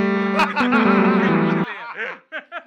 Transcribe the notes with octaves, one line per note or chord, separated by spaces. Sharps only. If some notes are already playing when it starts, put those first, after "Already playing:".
Already playing: G3 A3
B3
A3
G3
F#3
E3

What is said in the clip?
aí. Coloca aqui, que a gente